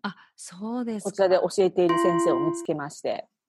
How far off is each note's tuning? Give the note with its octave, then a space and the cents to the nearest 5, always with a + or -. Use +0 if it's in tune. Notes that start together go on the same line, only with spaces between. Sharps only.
F4 -45 C6 +0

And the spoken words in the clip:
あ、そうですこちらで教えている先生を見つけまして。